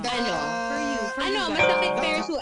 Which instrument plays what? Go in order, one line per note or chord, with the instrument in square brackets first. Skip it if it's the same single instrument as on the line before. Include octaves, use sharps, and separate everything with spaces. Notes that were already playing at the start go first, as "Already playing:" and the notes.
[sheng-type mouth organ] C5
[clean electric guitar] F#3 G#3 D#4 [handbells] C5 D5 [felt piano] D7